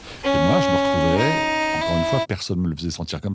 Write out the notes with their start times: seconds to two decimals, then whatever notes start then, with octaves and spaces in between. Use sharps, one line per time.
0.23 C#4
1.17 D#4
1.81 E4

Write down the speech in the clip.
Et moi, je me retrouvais encore une fois, personne ne me le faisait sentir comme